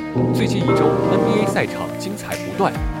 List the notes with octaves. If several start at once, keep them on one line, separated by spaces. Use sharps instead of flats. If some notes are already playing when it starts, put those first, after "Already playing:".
E1 F2
F#1 D#3 G3 E4 G4 A#4